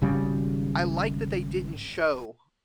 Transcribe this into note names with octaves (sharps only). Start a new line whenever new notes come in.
G#1 C#3 G3